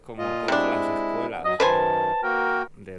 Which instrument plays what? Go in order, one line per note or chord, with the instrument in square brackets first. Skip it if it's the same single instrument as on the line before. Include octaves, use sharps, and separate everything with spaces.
[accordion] A#2 F4 D#5
[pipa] C3 D4 [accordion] G#3 E4
[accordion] F#2 F#3 [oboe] D#5
[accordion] F#2 D#3 [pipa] B4 C5 G#5 [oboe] A5
[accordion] A#3 F#4 G5 [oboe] A#4